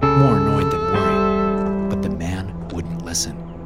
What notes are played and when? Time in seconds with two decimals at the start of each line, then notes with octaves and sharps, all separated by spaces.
0.03 C#3 A4
0.94 G3 C5 E5